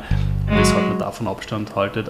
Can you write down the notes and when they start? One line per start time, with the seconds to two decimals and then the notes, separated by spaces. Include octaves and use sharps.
0.11 G1
0.48 F#3 G#3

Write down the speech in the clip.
weshalb man davon Abstand haltet.